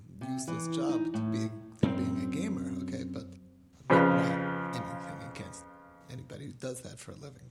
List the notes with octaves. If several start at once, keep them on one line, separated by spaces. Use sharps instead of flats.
C3
E3
D#4
A2
F#2 C4
F2 C#3 F3 B4 B5 F6